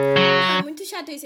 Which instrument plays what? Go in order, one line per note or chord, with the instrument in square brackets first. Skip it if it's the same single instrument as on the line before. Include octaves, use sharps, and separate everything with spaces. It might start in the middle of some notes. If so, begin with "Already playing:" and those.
Already playing: [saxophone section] C#3
[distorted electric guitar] F#3